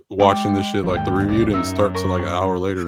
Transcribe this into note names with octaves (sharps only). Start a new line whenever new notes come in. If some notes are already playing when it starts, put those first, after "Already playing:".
G#3 G5 D6
A1 G2 F3
D#2 G#2 G5
E1 C2 C#3 D5
F#2 A3 C#4 D#4 E5
A#4 C#6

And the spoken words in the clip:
watching this shit. Like the review didn't start till like an hour later,